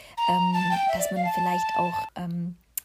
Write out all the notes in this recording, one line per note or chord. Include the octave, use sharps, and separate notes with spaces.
A#5
A5
G5
E5
D5
F5
A5